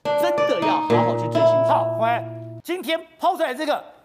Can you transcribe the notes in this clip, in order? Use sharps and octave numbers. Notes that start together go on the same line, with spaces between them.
D4
D5
D#4
A#2
E4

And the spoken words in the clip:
真的要好好去追清楚。好，欢迎今天抛出来这个